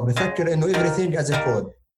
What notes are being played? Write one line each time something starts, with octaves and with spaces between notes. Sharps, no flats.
C#3 G#3
D#3 G3 A#3
D#3 G3 A#3